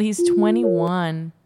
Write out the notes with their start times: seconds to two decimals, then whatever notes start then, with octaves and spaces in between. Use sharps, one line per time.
0.18 F4
0.63 A#4 C#5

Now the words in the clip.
He's 21.